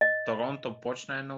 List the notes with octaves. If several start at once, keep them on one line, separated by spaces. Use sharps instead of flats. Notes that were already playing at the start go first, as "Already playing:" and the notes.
D#5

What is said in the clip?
Торонто почна една